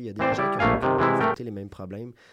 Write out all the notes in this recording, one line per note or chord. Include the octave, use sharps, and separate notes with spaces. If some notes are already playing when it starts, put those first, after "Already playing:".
E3 C4 C5 D5
G3 E4 D5
A#1 A3 A#3 F5 G#5
C3 D#3
C3 E3 G#3 E4
A3 A#4 G5